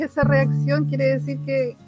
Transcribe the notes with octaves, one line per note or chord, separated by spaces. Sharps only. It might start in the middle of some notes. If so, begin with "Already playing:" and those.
D3 A3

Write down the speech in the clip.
esa reacción, quiere decir que,